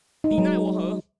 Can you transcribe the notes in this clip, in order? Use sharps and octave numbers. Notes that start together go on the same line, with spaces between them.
D#4
G#3
F#3